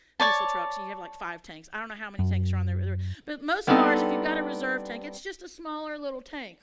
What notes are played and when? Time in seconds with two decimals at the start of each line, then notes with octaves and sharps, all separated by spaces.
0.20 C#5 D5 A5
2.19 F#2
3.67 G3 B3 C4 D4 D#4 A4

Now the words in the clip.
diesel trucks, and you have like five tanks. I don't know how many tanks are on there. But most cars, if you've got a reserve tank, it's just a smaller little tank,